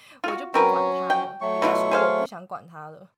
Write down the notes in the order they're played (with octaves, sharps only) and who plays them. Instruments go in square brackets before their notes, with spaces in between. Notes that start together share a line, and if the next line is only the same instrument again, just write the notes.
[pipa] F4 F#4
[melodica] F#3 C#4 F#4 [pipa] C4 A#4 B4
[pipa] G5
[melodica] F#3 A3 C#6
[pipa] B2 E4 F4
G#4 C5 F5